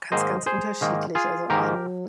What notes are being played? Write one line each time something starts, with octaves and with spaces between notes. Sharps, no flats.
G#2 D#3 A#3 C5 D#5
G#4 C5
G#2 D#3 A#3
F4 G#4
G#2 D#3 A#3 G4 A#4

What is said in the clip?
ganz, ganz unterschiedlich. Also ein,